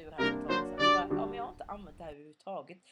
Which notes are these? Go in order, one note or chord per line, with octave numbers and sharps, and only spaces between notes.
C3 G3 A#3 D4 A#4
F#3 A#3 D4 F#4 C5
D3 G3 D4 F#4 D5
D3 G3 D4 F#4